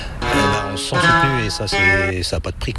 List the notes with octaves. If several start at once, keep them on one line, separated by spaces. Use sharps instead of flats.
A#2
C#3
F3
E3
G3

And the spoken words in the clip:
eh ben, on se sent soutenu et ça, c'est ça n'a pas de prix.